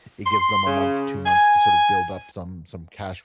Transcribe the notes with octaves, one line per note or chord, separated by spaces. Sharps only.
C6
C#3
G#5